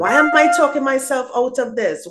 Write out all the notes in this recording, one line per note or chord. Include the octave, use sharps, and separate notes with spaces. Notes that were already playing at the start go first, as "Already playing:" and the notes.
F5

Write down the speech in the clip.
why am I talking myself out of this?